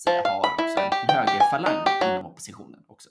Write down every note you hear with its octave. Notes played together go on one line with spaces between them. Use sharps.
F3
F5
B5
E4
G3
G4
G5
G4
G#5
D#4
G4
F#3